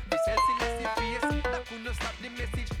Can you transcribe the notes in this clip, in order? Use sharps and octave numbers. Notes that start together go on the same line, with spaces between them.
E5
C6
A#3
A3
A#4
D4
B3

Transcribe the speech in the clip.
We sell Selassie face. That couldn't stop the message.